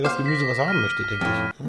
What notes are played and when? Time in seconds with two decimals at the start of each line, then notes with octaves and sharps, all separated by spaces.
0.05 C5 F5 D6
0.26 A#6 B6
0.68 F6 A#6 D#7
1.21 F2 A2 F6